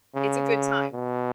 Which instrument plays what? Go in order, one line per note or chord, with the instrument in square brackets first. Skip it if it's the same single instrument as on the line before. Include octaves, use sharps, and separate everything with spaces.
[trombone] C#3
B2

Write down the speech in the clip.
It's a good time,